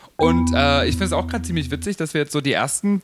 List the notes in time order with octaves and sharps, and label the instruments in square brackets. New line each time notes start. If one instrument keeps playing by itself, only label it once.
[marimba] E2 B3